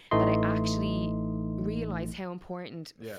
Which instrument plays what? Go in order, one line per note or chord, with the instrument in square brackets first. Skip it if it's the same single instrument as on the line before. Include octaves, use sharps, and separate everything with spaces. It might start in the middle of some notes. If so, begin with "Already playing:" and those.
[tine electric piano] A1 E3 A3 D#4 D#5 C6